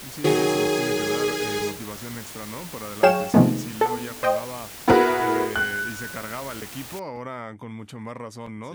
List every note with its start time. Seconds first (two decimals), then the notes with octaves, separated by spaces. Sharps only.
0.24 D#3 F#3 G#4 G#5
3.03 F#3 G#4 C#5 F5 G5 E7
3.34 C3 D#3 F3 G#3 A3 B3
3.81 B3 A4
4.23 C5 D#5 G5
4.88 B3 E4 F#4 G#4 A#4 B4
5.56 F#6